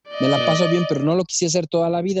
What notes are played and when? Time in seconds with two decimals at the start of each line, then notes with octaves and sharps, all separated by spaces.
0.10 D5 D#5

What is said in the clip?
Me la paso bien, pero no lo quise hacer toda la vida.